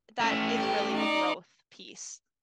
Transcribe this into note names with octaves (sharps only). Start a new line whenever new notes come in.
A3 C#4
G4
D#4 D5